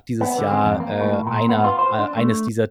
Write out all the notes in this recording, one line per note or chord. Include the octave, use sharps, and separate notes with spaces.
B3
D3
C4
F2
A#3
A2
A#2
B3
F4
C5
D4
A3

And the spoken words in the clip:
dieses Jahr äh, einer, äh, eines dieser